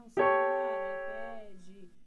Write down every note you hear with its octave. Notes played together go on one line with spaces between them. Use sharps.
G4 A4 C#5 C#6